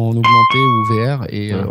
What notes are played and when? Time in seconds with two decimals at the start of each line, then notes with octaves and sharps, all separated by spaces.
0.24 C6
0.50 C#6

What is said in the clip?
en augmenté ou VR, et euh, Ouais.